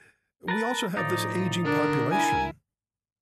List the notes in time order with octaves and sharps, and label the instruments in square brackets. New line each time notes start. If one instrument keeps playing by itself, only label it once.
[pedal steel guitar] A#4 B4 A5
[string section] A2 F3 [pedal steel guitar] D#4 D5
[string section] D3 [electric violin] D4 [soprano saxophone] A#4
[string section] E4 A#4 [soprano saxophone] G#5